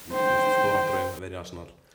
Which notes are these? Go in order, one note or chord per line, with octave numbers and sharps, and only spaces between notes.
C5 G5